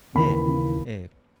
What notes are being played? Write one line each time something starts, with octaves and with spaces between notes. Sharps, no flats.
D#2 C#3 E3 B5
D#2 C#3 E3